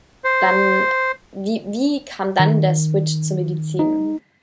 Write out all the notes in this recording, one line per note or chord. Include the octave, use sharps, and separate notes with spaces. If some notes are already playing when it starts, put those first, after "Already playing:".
C5
D#3
D#4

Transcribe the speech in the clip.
dann, wie, wie kam dann der Switch zur Medizin?